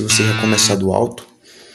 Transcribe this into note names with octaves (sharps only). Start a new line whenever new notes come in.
A2